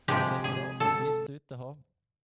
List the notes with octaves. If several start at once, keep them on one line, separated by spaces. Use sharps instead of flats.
C3 F3 G#3 G4
G#4
A4